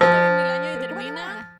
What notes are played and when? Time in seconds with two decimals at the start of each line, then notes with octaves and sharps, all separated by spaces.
0.01 F3